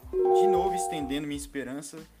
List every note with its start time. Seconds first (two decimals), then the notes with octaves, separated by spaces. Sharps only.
0.13 F#4
0.19 A#4
0.25 G5
0.31 F5